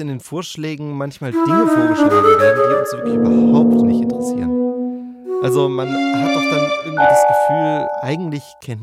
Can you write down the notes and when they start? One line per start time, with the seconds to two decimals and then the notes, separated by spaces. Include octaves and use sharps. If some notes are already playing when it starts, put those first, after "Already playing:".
1.33 E4
1.48 E4
1.65 D#4
1.97 D4
2.10 G#4
2.23 A4
2.40 C#5
2.56 G#4
2.69 D5
3.03 D2 B2 E3 A#3
4.06 B3
5.26 F#4
5.86 C#4 F5
6.26 D5 D6
6.97 D5 F#5 G#5 A5 F#6